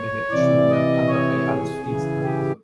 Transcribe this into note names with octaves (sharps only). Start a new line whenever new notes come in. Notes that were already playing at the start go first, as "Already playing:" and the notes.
Already playing: C#5
C3 E3 D5
D#5
C#5
G#4
C#3 E3 G#4
G4